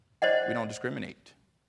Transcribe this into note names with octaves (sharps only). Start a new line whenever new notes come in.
C5 D5 D#5 F#5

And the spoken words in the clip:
We don't discriminate.